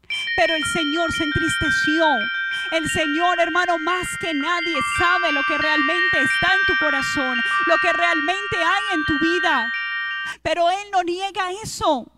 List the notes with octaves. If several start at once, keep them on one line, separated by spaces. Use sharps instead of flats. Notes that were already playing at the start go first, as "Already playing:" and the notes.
D7 G7
A#6
D7 G7
F6
D7 G7
F6
D7 G7
G6
D7 G7
G6
D7 G7
G6
D7 G7
G6
D7 G7
F6
A#6 F7
F6
A#6 F7
F6
C7 F7
F6
C7 F7
F6
C7 G7
F6
C7
G7
D6
G6 D7 F7
D6
G6 D7 F7
D6
A#6 G7
D6
A#6 G7
G6
D7 G7
G6
D7 G7
F6
A#6 F7
F6
A#6 F7
D6
F6 A#6 F7
D6
F6 A#6 F7
A#6
F7
A#6
F7
G6
A#6 G7
G6
A#6 G7
A#6
D7 F7
A#6
D7 F7